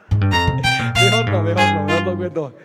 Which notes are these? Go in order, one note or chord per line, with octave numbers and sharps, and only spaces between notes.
G#2
G2
F2 A#5
C3
C3 G5
A#2
A#2 F5
G#2
G2 G#4
F4